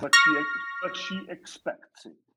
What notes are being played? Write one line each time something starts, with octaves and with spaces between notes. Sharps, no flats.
C#6 F6 A#6